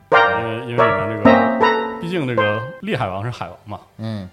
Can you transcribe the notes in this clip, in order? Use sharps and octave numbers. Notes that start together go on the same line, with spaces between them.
A#4 C5 D5 F5 G5 A#5
A#4 C#5 D5 E5
A#3 C4 C#4 D#5 E5 A#5
A4 B4 A#5
C5